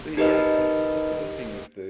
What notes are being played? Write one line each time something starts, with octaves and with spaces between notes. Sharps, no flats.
D#4 G4 A#4 B4 D#5